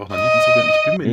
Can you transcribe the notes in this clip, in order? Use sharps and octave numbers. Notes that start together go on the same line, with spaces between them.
D#5